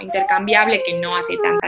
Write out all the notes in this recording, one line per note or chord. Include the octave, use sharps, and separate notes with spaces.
F5
G5
G#5
F5
G5
D5
C5
A#4
G#4